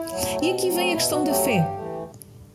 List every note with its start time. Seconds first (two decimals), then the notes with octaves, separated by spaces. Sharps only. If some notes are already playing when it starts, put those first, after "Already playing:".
Already playing: E4
0.11 F#3 A3
0.38 B2 C4
0.57 C4
0.66 F#3 A3
0.75 C4
0.93 B2 E4
1.11 F#4
1.21 F#3 A3
1.30 G4
1.48 G2 G4
1.76 E3 A3